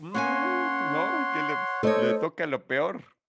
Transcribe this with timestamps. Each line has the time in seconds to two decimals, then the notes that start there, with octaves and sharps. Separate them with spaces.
0.14 A#3 C#4 C#5 F#5 G#5 C6
1.83 A3 A4 C5 C#5 D#5